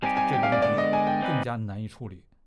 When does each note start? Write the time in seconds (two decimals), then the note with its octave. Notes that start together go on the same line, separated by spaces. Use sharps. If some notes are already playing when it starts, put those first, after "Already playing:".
0.02 G3 C4 D#4 G4 G#5
0.17 G#5
0.33 G5
0.43 F5
0.52 D5
0.62 D3 G#3 B3 D5
0.78 D#5
0.93 G#5
1.07 G5
1.22 C4 D#4 B4